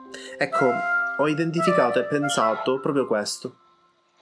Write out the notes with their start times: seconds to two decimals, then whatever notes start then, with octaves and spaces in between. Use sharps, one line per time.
0.53 E5
0.58 F5
1.59 E5
1.68 D5
2.23 F5
2.41 E5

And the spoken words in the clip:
Ecco, ho identificato e pensato proprio questo